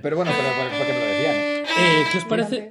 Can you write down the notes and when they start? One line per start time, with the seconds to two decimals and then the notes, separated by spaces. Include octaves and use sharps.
0.24 B3
0.72 D4
1.66 E4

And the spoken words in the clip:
Pero bueno, pero, pero porque me lo decían, ¿eh? Eh, ¿Qué os parece?